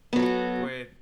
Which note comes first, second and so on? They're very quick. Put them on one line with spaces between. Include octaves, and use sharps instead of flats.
B3 F#3 A4 F#4